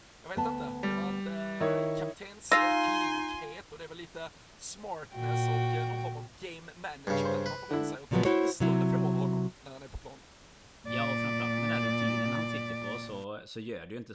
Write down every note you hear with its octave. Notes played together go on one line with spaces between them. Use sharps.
D2 B3 A5
G3
D#3 D#4 E4 C#5
D#4 F4 F5 G#5 C6 E6 A#6
A#2 F#4 G5
G2 C#3
C5
B4
D3 E4
A#2 C#3 F3 F#3 G#3 B3
E4 F#4 C5 C#5
C3 F#3 E4
A#2 D5